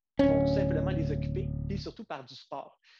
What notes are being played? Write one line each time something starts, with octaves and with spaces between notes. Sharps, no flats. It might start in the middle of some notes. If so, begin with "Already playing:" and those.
D1 C#4